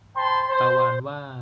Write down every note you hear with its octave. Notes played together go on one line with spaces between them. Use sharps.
C5 G5 A5 B5 C6
C5